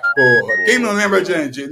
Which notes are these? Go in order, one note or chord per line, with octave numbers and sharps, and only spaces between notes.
F6
G#6
A#6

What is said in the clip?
Porra, quem não lembra de Adílio?